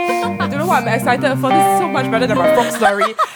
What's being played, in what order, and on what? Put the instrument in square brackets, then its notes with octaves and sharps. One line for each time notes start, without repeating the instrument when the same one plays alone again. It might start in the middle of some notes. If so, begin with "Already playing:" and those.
Already playing: [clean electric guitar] F4
A#3
G2
G2
C2
A#3
C2
A#2
C3
C3
C2 G3 G4
G3
G3
C3
F2
C3
C5
A#3 D#4 D#5
A#3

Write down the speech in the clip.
I don't know what I'm excited for. This is so much better than my frog story.